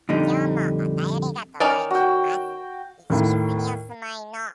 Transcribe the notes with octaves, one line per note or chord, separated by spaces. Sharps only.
F2 A#2 D3 G3 D#4
D#3 C#4 D5
F#4 G5
D#2 A2